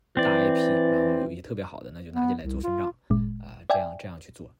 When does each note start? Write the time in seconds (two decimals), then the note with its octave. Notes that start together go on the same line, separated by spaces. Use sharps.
0.17 E3 C4 D5
2.13 B3
2.41 C2
2.64 F4
3.10 G1 A#2 G#3
3.70 D5 E5 G5 G#5